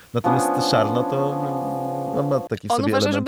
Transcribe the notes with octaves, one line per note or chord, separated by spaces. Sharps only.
F3 B3 C#4 D4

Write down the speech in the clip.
Natomiast Charles, no to on ma taki on sobie uważa, element.